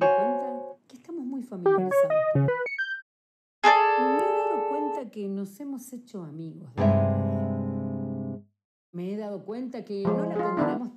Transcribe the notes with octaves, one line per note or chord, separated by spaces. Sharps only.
F#4 C5 C#5 G#5
G4
F#3
C#5
D#5
C#3
B4
C#7
G6
G#4 A4 B4 D5
G2 C3 G#3 D#4 E5
F3 G#3
F4 G#4
D#3 B3 D4 E4